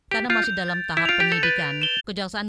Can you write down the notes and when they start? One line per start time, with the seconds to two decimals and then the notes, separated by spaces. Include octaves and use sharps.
0.11 G4
0.30 F4 G6 D7 F7
0.68 A6
0.97 E4
1.06 F4 D7 F7
1.20 G4
1.32 A4
1.43 B4 A6
1.82 E7 G7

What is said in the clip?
karena masih dalam tahap penyidikan. Kejaksaan